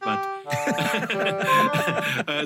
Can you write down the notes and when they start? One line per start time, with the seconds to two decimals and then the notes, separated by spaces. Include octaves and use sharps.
0.02 G4
0.47 D3
1.14 G3
1.47 C5
1.67 D4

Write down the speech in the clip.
but uh,